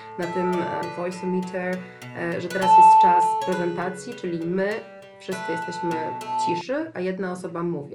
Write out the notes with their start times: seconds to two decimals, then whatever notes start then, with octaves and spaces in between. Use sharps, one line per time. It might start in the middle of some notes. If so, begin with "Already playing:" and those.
Already playing: A2
0.22 A3 E5
0.53 A2 D5
0.83 A2 B4
1.12 A2
1.43 F#3
1.73 B2
2.02 B2
2.32 B2
2.50 B4
2.61 A3 A4
2.92 A3
3.22 A3
3.41 C#5
3.52 C#3 B4
3.82 C#3
4.12 G3
4.42 C#3
4.71 G3
5.02 G3
5.32 A3 B4
5.62 A3
5.91 B2
6.21 A3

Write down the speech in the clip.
na tym voiceometer, że teraz jest czas prezentacji, czyli my wszyscy jesteśmy w ciszy, a jedna osoba mówi.